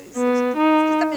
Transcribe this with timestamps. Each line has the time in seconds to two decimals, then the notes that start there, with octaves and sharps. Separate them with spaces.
0.17 B3
0.57 D#4